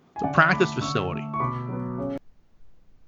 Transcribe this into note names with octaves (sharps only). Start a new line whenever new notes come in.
G#5
D3 D5 F#5
A3 B5 D6
D3 C#6 E6
A3
C#6
B2 B5 D6
F#3 B3
C#3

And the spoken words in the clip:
the practice facility.